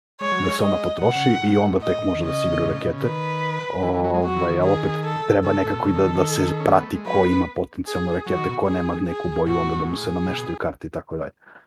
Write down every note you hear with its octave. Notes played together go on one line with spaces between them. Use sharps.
G#3 C#5
F#3
G#3
D#5
B2 F#5
C#3
A2
A2
D#5
D#3
C#3 D#5
G#2
A2
B2
C#3
D#3 B4
E3
E3
F#3
G#3
F#3 F#4
E3
D#3
G#4
A4
C#3 A4
A2
B2
C#3 A4
D#3
D#3
D#3
C#4
B3
A3
G#3
F#3 B4
C#4
B3
B3
G#4
F#3 F#4
D#3
B2
G#4
G#4
A2 F#4
G#4
B2
B2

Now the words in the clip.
da se ona potroši i onda tek može da se igraju rakete. Ovaj, ali opet treba nekako i da, da se prati ko ima potencijalno rakete, ko nema neku boju, onda da mu se nameštaju karte i tako dalje.